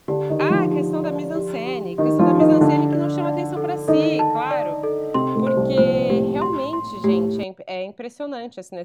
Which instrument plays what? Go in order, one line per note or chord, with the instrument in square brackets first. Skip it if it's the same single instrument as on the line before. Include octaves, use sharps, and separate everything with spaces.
[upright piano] D3 D4 [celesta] G4
[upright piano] D#3 D#4
[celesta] G4
[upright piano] F3 F4
[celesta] G4
D5
G4
G4
[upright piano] D#3 D#4 [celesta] G4
[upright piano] F3 F4
[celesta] G4
[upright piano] D#3 D#4
[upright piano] D3 D4 [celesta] A4
[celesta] D5
D5
A4
[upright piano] D#3 D#4 [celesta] A4
[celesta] A5
D5
A4
[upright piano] C3 C4 [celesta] C6
[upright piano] A2 A3
[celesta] C5
[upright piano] C2 C3
[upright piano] A#1 A#2 [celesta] C5
[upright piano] A2 [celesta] G4
[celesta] C6
C6
[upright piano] A2 [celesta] G4